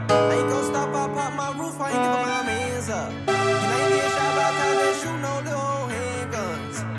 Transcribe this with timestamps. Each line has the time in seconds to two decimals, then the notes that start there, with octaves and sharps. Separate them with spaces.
0.09 G#3 D4 B4 F#5
1.90 B3
2.29 G5
3.27 G4 E5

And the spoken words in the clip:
I ain't gon' stop, I pop my roof, I ain't giving my mans up. And I ain't getting shot by cops that shoot no little handguns.